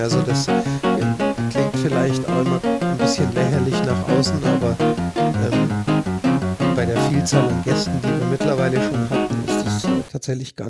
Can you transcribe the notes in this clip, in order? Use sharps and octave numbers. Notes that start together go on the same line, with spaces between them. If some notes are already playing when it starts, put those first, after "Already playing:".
D#3 F#3
C#3
F#3 A#3 C#4 F#4
C#3
F#3 A#3 C#4 F#4
A#2
G#3 C#4
A#2
G#3 C#4
C3
F3 C4
C3
F3 C4
F3
A#3 C#4
F3
A#3 C#4
F#2
F3 G#3
F#2
F3 G#3
F#2
D#3 F#3 C4
F#2
D#3 F#3 C4
F2
D#3 A#3 F4
F2
D#3 A#3 F4
G#2
D#3 G#3 C4 D#4
G#2
D#3 G#3 C4 D#4
F#2
C#3 F3 C4
F#2
C#3 F3 C4
F2
C#3 G#3 D#4 F#4
F2
C#3 G#3 D#4 F#4
F2
D#3 G#3
F2
D#3 G#3
F3
G#3 D#4
F3
G#3 D#4
A#2
G#3 D#4 F#4
A#2
G#3 D#4 F#4
G#2
F#3 C4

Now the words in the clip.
Also das ähm, klingt vielleicht auch immer ein bisschen lächerlich nach außen, aber ähm, bei der Vielzahl an Gästen, die wir mittlerweile schon hatten, ist es äh, tatsächlich gar